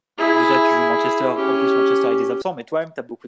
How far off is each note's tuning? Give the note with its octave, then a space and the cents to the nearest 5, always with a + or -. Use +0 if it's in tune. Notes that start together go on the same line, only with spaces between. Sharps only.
E4 +0 G#4 +0
C#4 +0 G4 +0